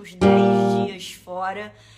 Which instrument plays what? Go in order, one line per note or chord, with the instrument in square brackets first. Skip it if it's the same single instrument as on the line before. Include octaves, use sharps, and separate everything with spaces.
[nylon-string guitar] A#2 G3